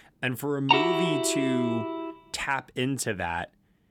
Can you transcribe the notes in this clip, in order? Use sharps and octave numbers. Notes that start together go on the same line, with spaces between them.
E4 F#4 G4 F#5 A#5